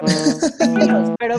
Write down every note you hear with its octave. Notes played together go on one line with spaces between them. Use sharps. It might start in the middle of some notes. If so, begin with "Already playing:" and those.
Already playing: D#3 A#3
E3 A#3
A3
A3